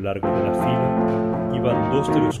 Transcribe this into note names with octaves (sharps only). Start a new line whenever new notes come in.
F3 A3 C4 F4
F3 A3 C4 F4
A2 F3 A3
A2 F3 A3
D#3 F#3 A#3 D#4
D#3 F#3 A#3 D#4